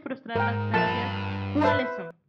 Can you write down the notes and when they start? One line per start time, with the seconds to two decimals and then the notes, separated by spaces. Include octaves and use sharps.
0.36 G#2 A#4 G5
0.74 A#1 A4 E5 A5
0.86 G2 B5
1.64 B4 C5 E5